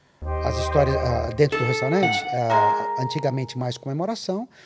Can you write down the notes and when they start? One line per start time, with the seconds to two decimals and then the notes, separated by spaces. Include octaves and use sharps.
0.22 D#2 G4 C5 D#5
1.52 A4
2.03 F#5
2.50 G#3 A#3 A#4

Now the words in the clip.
As histórias ah, dentro do restaurante, ah, antigamente mais comemoração,